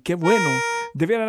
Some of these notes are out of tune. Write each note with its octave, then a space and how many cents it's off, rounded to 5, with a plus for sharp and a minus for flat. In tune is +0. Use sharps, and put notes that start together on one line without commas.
A#4 +5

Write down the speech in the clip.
qué bueno. Debieran